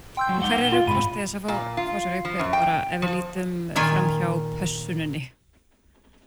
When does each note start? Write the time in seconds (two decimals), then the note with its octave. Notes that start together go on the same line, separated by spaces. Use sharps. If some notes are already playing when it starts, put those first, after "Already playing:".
0.17 G5 C6 E6 G6
0.29 F#2
0.42 D#4 F#5 G7
0.72 F4 F5
0.87 G#2 C3 B5 D#7
1.48 A#2
1.77 F4
2.25 F3
2.39 F#2
2.53 G5
3.02 F3
3.76 A#2 D#3 F4 G#5